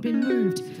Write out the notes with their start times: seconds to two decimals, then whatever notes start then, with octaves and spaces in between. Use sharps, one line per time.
0.06 D#4
0.14 C#4
0.22 F#5
0.30 F#4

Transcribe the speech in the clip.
been moved,